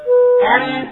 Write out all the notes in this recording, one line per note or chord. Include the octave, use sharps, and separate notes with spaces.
B4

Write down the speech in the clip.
أم